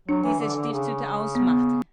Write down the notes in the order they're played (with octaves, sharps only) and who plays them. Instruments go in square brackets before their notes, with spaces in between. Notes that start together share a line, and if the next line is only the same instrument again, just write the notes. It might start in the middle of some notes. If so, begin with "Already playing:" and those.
[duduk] F#3 [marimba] D4
[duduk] E3
D3
D3
C#3
[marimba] B3